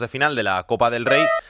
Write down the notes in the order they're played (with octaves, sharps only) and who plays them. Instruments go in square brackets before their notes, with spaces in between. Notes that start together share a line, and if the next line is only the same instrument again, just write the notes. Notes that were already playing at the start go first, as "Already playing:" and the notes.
[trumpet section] D#5 [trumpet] E5